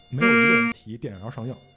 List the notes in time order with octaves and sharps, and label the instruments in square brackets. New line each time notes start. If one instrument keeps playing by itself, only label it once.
[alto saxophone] A#3